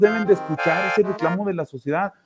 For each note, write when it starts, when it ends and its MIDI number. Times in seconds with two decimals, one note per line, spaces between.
0.04 0.23 53
0.04 0.23 77
0.04 0.23 91
0.24 0.54 51
0.24 0.54 60
0.58 0.96 69
0.58 0.96 72
0.58 0.96 74
0.58 0.96 77
0.58 0.96 79
0.58 0.96 80
1.02 1.16 56
1.02 1.16 57
1.19 1.34 58
1.19 1.34 65
1.19 1.34 70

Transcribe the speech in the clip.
deben de escuchar ese reclamo de la sociedad.